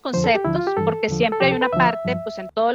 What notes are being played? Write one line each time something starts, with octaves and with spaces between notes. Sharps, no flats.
F2 D3 F3 C5
A4
G4
D2 D3 F3 E4
F4
G4
G2 E3 A4
E2 D3 F3
A4
D2 C3 F3 G4
A4
B4
D2 D3 F3 E5
G2 F3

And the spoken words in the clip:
conceptos porque siempre hay una parte, pues en todos